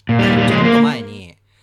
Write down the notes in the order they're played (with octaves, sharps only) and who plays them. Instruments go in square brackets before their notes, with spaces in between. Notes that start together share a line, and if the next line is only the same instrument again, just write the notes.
[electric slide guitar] A#2
G3
A#2
G3
F3 G#3
A#3